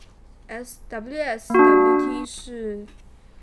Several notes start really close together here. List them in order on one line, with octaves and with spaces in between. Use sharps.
A#3 F#4 D4